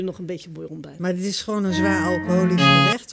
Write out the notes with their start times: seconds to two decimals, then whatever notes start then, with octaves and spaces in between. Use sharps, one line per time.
1.67 F#2 D#4
2.21 F3 A3
2.58 C#3 G#4